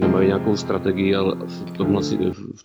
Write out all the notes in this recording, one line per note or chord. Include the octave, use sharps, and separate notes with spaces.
F2 C3 F3 G#3 C4
D2 D3 F3 A3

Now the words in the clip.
nemají nějakou strategii, ale v tomhle, v